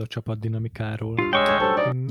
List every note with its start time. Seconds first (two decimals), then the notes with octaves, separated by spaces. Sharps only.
1.19 G2 F4 F5
1.33 G#3 C#5 D5 G5 C#6 E6
1.47 A3 C#4 E5
1.60 G2 F#3 A4 C5
1.77 D#4 D5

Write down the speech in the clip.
a csapat dinamikáról. Én